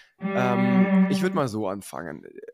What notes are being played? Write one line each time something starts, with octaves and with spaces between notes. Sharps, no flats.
G3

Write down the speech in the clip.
Ähm, ich würde mal so anfangen.